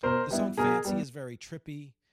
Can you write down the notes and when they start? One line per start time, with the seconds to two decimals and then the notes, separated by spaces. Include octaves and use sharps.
0.03 B2 A#4 C5
0.30 G3 B3 E4
0.57 B2 G#4 A#4
0.85 G3 B3